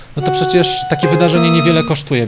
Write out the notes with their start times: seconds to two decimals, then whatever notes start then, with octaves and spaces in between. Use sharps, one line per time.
0.21 F#4 F#5
1.03 G#4 C5
1.35 A#3 E5 D#6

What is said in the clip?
no to przecież takie wydarzenie niewiele kosztuje.